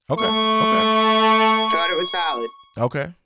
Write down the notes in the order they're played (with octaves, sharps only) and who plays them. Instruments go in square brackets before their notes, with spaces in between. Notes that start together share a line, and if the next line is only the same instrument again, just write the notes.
[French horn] A3 [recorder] C#6